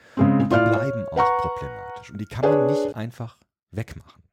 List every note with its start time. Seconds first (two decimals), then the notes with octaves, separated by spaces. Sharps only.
0.17 C#3 G#3 C4
0.50 A2 F4 D5 F6
0.76 C#5
1.16 B4 F#5 A#5 C#6
2.43 D4 G#4 B4 C#5